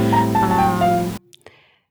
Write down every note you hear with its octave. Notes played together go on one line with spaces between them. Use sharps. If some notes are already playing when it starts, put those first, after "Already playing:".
Already playing: A2 G3 C4
A#5
A5
A5
G5
F5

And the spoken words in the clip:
Э,